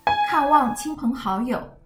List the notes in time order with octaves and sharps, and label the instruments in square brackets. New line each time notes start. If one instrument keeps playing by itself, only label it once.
[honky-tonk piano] G#5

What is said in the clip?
看望亲朋好友、